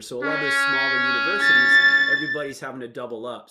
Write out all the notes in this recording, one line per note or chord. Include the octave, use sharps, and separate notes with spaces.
C#4
A6